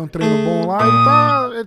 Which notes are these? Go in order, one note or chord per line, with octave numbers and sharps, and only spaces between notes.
A3 G#4
A#2 D#6